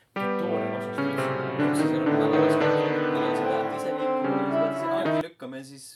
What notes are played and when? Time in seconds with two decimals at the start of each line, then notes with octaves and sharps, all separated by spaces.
0.16 G3 B3 G4
0.44 A2
0.71 B3
0.98 A2 C#3 C#4
1.18 C3 C4
1.26 F#3
1.52 A2
1.59 D3 D4
1.79 D#3 B3 D#4
2.06 A2 D3 D4
2.33 D#3 B3 D#4
2.60 D3 B3 D4
2.87 B3
3.15 A2
3.42 C4
3.70 C4
3.97 C4
4.24 C#3 G3 C#4
4.51 E4
4.78 E4
5.05 D#3 D#4 E4